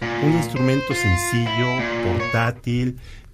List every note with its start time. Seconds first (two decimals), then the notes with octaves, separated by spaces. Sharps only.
0.02 A#2
0.57 C5
0.91 F4
1.47 E4
1.79 A#2
2.20 C#5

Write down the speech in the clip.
Un instrumento sencillo, portátil,